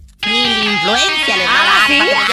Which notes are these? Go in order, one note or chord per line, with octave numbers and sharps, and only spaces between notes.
G#4
G4
G4
G#4
G4
D#4
C#4
B3
D#4
C#4
B3
C#4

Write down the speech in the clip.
Ni la influencia les va Ah, a dar. no- ya